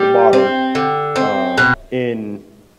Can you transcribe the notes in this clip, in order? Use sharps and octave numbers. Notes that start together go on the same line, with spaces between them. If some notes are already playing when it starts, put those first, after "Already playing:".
Already playing: G3
C4
D3
C4
B2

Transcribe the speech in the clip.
the bottom. Uh, in